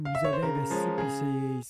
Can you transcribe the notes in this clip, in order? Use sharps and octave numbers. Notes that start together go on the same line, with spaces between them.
F5
E5
C#5
C5
C#3 A#4
F3 G#3 C#4
C#3 G#4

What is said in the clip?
vous avez investi, puis c'est